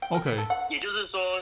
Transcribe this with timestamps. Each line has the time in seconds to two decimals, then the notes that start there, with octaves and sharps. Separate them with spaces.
0.02 G5
0.14 A#4
0.26 B4
0.38 A4
0.50 F#5